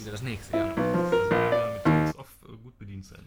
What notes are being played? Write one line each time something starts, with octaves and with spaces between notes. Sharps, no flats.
E4
B1
F3
A#4
A#1
D5
D#2